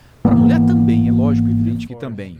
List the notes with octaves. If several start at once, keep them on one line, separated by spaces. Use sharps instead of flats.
G#1 E3 A#3 B3